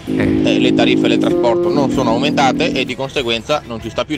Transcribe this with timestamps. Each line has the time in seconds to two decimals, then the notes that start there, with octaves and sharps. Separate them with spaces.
0.08 G#1
1.30 F3
1.73 E1